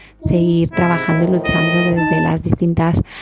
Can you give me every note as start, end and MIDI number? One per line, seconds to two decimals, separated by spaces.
0.22 0.57 63
0.22 0.57 64
0.73 1.04 44
0.73 1.04 48
0.73 1.18 64
1.06 1.93 45
1.06 1.93 51
1.06 1.93 53
1.45 1.87 75
1.97 2.20 63
1.97 2.27 81